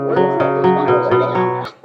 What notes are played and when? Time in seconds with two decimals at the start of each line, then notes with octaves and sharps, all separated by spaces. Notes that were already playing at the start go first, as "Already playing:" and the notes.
Already playing: C#3
0.16 F#3
0.40 C#3
0.64 F#3
0.88 B2
1.11 B2
1.35 F#3 C#5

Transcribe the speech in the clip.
Where are all those Bibles anyhow now?